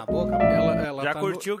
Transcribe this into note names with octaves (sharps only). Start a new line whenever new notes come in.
B1 B2 G#3 D#5
F5
A1 A2 F3 D5 E5